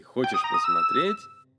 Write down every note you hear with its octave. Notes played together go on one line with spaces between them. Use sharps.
G5
D#6
A#5
D#6
E6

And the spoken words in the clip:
Хочешь посмотреть?